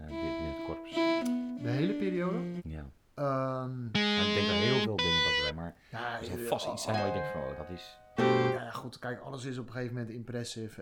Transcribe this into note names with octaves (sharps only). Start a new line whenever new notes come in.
E4
E4
B3
D4
F3
G#3
B4
C5 D#5 F#5 G#5
G2 B2 A3 F#4 G4 C5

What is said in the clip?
binnen het korps? de hele periode. Ja. Ehm, Nou, ik denk al heel veel dingen dat er zijn, maar ja, er zal eh, vast iets zijn waar je denkt van, oh, dat is... Ja, ja, goed, kijk, alles is op een gegeven moment impressive.